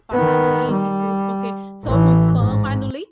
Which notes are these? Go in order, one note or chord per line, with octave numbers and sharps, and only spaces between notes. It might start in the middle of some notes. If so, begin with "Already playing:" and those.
D#3 B3
G3
A1 E3
G#2